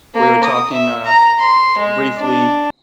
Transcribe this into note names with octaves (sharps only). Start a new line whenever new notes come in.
A#3
D#6
E5
A#5
C6
G#3
D4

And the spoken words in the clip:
We were talking briefly